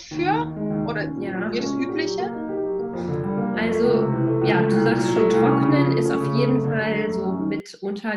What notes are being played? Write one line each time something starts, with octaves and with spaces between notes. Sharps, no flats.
D#2
D#2
D#3
G#3
D#2
D#2
C#4
A#2
F3
G#3
C#4
A#2
G4
F#3
A#3
D#4
G4
F#3
A#3
F2
D3
G3
A#3
F2
A3
C#2
C3
E3
A3
C#2
A3
C2
A#2
F#3
A3
C2
C#4
C#3
F3
A3
C#4
C#3
A3
F#2
D3
F#3
A3
F#2
C#4
D#3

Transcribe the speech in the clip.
für? Oder ja. jedes übliche? Also ja, du sagst schon, trocknen ist auf jeden Fall so mitunter